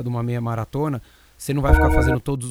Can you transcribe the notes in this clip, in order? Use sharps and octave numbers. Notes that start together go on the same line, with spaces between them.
D2 D#4 A#4 F#5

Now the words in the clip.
de uma meia maratona, você não vai ficar fazendo todos